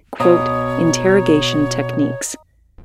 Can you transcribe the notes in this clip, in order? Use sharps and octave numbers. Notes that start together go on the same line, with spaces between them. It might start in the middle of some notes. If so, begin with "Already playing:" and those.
B2 C#5 D#5 A#5 D#6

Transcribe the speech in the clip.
quote, interrogation techniques.